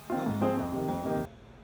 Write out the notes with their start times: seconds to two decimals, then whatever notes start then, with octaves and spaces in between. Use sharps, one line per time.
0.10 D#3 C4 F4
0.26 G#2
0.41 F3 C4 G#4 C5
0.57 F2
0.72 C3 D#3
0.88 F2
1.04 C3 D#3 A#3 D#4